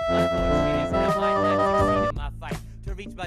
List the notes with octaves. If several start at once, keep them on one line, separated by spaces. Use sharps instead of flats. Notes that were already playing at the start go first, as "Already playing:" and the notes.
Already playing: E5
F2
F2
D3
F2
G3 E5
D#5
G3
D#5
G2 D5
D#5
D5
G3 D#5
D5
D#5
G2 D5
D#5
D5